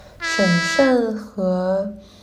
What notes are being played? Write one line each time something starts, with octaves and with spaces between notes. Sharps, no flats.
E4